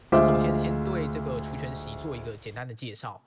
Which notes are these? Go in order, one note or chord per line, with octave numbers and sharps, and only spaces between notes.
D2 G#3 F4 C5 E5 D6